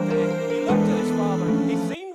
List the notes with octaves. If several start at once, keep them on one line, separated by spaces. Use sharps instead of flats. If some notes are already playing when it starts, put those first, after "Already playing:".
Already playing: E3 G3 A#3 D4 A#4 C5
A#4 C5
A#4
A#4
E3 G#3 B3 D4 A4 B4
F3 A3 C#4